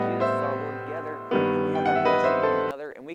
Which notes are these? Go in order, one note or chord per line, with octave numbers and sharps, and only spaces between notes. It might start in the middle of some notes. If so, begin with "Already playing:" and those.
Already playing: A2 G3 B3 D#5 F#5
C5 E5
G2 D#3 G3 B3
G5
F#5
E5
B4 D#5
C5 E5
A4 C5